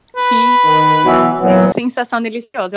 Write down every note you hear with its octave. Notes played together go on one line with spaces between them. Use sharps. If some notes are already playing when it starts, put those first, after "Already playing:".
B4
D#3
B2 E3 F#3
A#2 E3 F#3 B3